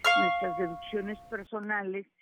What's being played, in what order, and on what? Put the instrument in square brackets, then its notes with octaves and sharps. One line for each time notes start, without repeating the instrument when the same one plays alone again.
[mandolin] F5 C#6 F6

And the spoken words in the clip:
nuestras deducciones personales,